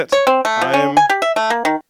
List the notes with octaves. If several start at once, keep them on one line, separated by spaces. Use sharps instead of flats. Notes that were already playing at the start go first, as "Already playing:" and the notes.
C#5
C4
A3
F3
C#4
G#5
G4
E5
A3
A#3
D#3